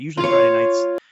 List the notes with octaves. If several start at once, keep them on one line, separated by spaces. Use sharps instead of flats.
F4 C#5 F5